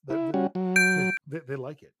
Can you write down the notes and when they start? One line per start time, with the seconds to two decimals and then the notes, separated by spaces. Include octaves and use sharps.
0.10 E4
0.34 G3 C#4 F#4
0.55 F#3
0.76 G6 D7